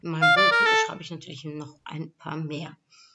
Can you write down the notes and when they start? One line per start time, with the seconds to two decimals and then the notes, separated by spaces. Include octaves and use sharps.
0.22 F5
0.37 D5
0.52 A#4
0.66 A4